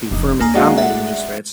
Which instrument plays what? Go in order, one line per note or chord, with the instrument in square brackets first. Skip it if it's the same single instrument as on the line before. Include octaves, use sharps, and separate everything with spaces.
[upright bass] F1 F2 [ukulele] D4 D#4
[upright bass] D2 [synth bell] A#3 G#5 A#5
[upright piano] G#3 D4 F#4 [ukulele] D5 D#5 F5
[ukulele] D5 F#5 [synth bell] E5